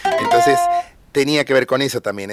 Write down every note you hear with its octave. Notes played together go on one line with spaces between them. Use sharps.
G4
E4
C4
A#4
F4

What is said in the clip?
Entonces, tenía que ver con eso también.